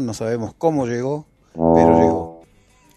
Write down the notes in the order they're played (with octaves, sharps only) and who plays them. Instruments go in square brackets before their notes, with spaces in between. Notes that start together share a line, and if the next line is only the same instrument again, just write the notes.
[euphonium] E2